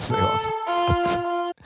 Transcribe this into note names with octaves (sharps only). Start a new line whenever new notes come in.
A4
F4
F4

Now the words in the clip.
sig av. Att,